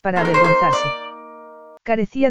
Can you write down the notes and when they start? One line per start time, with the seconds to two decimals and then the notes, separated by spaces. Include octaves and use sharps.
0.16 A#3 D#4 A4 C5
0.25 A#4
0.34 C5
0.44 C5
0.73 D5